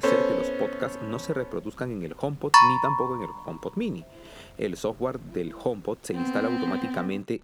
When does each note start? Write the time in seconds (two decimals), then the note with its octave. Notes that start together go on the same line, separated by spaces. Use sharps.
0.03 B3 C#4 A4 C5 C#5
2.54 A#5 B5 C#6 A6
6.11 B3 C4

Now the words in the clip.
ser que los podcasts no se reproduzcan en el HomePod ni tampoco en el HomePod mini. El software del HomePod se instala automáticamente